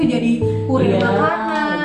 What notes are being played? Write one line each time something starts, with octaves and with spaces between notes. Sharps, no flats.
E3 D#4
G#2 A4
E3 A#4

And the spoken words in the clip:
jadi kurir Iya. makanan,